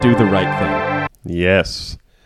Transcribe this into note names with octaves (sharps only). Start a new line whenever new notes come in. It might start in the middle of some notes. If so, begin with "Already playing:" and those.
Already playing: G2 D3 C5 A5
G5
E5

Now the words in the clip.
do the right thing. Yes.